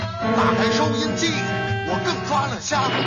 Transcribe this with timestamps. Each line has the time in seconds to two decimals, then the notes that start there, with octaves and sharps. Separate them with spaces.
0.22 A3 A#3
1.32 G4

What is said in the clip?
打开收音机，我更抓了瞎。